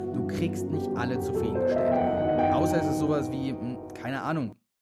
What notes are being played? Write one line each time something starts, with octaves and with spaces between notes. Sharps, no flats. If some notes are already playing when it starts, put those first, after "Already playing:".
Already playing: G1 G2 E3 E4 F#4
G2 E3
G1
F#2 F#3
G1 G4
F#2 F#3 F#4
E1 G4
E2 B2 F#3 A4
E1 C5
C5
D#5
E2 B2 F#3 E5
G5
F#1 F#5
D#5
E2 D#3 F#3 F#5
D#5
F#1 G5
D#3 F#3